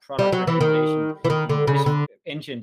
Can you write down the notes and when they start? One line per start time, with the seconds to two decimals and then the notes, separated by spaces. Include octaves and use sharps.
0.19 G3
0.33 F#3
0.47 E3
0.61 D#3
1.25 E3
1.30 D#3
1.50 D3
1.67 C#3
1.86 D3